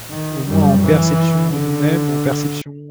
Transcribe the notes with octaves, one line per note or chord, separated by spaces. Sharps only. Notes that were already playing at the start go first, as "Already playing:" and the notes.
D#3
F#2 G3
E3
D3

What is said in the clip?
au moins en perception de nous-mêmes ou en perception